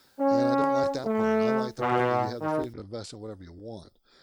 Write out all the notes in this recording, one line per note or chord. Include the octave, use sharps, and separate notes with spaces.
C#4
A3
B2
D#3